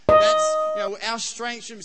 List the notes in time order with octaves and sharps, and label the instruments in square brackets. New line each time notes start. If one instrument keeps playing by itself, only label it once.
[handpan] D#5